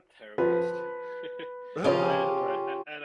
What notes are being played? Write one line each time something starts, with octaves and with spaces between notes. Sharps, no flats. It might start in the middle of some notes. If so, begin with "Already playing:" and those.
F3 B4
C#3 F3 C#4 F4 G4